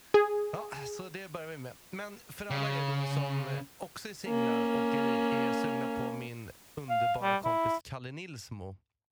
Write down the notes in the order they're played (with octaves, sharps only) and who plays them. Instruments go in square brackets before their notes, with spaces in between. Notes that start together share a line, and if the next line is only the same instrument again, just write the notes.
[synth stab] G#4
[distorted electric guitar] C#3
[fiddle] A#3 C#4
[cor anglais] F5
G3
E4